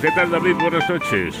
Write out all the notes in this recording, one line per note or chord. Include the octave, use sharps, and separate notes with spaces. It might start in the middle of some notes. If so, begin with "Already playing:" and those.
A5
D3 G3 C4 G5
A5
G5
D5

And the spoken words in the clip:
¿Qué tal David? Buenas noches.